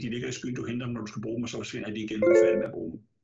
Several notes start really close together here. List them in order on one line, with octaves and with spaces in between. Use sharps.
C5 F4 C#5 A4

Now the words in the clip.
de ligger i skyen, du henter dem, når du skal bruge dem, og så forsvinder de igen, når du er færdig med at bruge dem.